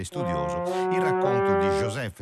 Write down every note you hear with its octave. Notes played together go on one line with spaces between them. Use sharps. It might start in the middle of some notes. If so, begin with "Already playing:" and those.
F3
F#3
G3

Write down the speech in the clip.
grande studioso, il racconto di Joseph